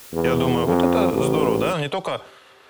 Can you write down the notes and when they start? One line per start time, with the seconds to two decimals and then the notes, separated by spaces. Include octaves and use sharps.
0.13 E2
0.67 F2
1.12 A1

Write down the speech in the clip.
Я думаю, вот это здорово, да, не только,